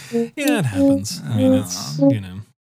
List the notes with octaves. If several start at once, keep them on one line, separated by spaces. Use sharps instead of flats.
A#3
D4
C#4
C4
C#4